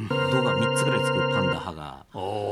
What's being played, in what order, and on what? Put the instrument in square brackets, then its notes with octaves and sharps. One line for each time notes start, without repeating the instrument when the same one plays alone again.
[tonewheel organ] C#3 B3 A#4 C5 F6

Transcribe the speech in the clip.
ドが3つぐらいつくパンダ派が、